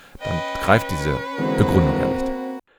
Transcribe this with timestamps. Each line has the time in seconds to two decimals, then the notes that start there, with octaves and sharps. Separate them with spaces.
0.20 C#4 B4 D#5 G5
1.38 D3 E3 G#3 A#3 C4 F#4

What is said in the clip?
Dann greift diese Begründung ja nicht.